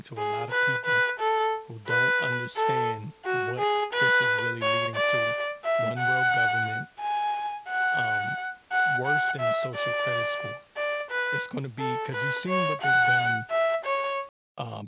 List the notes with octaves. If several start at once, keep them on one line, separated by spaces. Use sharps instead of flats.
G#4
B4
B4
A4
B4
A4
F#4
G#4
B4
C#5
D5
E5
F#5
G#5
F#5
F#5
F#5
E5
D5
D5
B4
A4
B4
C#5
F#5
E5
C#5